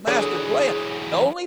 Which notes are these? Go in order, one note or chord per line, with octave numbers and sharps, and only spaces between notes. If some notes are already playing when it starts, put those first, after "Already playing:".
D3 E3 F#3 G#4 C#5 D5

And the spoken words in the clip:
master plan, the only